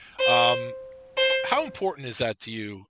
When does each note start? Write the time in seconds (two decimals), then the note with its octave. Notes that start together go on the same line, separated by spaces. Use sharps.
0.19 C5
1.17 C5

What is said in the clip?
Um, how important is that to you?